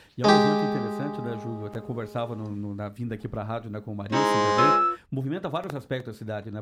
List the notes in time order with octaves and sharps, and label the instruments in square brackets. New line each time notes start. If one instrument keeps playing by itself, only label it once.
[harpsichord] G#3 G4
[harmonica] G#3 [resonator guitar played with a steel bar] D#4 E4 A#5 [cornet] C5
[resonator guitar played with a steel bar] F4 B4 C#5 [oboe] E6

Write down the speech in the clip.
E é um evento interessante, né, Júlio? Eu até conversava no, no, na vinda aqui para a rádio né, com o Marilson também. Movimenta vários aspectos da cidade, né?